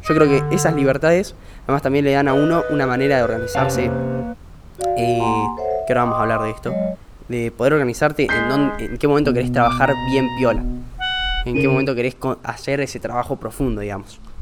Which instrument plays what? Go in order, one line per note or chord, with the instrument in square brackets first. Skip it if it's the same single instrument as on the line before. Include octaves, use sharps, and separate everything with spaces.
[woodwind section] D#5
D3
[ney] B4 [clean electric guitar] D#5
[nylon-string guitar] C3 C4 C#4 [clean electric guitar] F5 A5
[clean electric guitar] A#3 C#5
[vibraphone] F#4 D5 F5
A#3 G4 F#5 G#5 A#5 C6
A4 C5 C#5 E5 F#5
E5
D#5 G5 C6 D6 D#6
F#3 G#3 C#5 D#5
[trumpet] G#3 [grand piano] G6 B6 C7
[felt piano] B2
[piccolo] D6
A#5
F#5
[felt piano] C#3 A#4 [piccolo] D#7